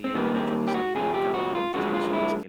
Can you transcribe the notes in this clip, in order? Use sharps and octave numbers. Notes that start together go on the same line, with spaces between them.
C4
D#2 D#3 G3 A#3 B3
C4
G4
F#4
D2 C3 F3 G#4
G4
F#4
F4
F#2 D3 F3 G#3 F#4
F4
E4